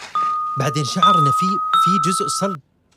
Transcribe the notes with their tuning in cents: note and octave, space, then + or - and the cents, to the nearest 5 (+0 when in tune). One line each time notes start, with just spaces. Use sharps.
D#6 -15
D#6 +20
E6 +0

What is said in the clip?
بعدين شعر إن في في جزء صلب